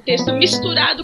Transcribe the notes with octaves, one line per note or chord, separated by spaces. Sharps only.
F3
B3
A2 C4
G#3
B3
A2